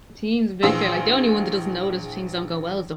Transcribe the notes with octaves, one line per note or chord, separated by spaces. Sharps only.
A#1 E3 G#4 F5 C6 E6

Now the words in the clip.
Team's fair like the only one that doesn't notice things don't go well is the